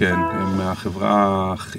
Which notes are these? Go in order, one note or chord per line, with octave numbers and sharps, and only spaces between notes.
E3 E4
A4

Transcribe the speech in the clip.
כן, הם החברה